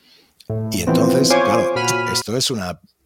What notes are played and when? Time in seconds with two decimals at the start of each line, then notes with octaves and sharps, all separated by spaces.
0.50 A2
0.87 E3 F3 B3 C4
1.30 F4 C5 C#5 G#5 C#6 D6
1.75 A#2 F#4 B5 F6 D#7